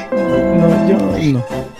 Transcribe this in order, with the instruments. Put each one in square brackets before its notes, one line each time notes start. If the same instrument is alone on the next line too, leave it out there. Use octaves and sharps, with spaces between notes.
[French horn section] B2 C#4 E4 [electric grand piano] C5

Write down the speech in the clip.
No, yo no.